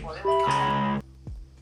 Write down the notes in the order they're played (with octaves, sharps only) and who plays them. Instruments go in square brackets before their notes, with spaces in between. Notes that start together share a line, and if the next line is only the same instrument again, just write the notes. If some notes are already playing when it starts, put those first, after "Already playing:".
[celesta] G4 E5 [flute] B5
[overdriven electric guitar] C#2 G#3 [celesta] A#5